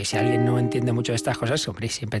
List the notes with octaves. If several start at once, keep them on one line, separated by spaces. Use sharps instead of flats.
D#4 G4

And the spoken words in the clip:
Y si alguien no entiende mucho de estas cosas, hombre, siempre